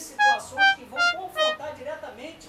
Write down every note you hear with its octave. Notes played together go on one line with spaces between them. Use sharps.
G#5
G5
F5
D#5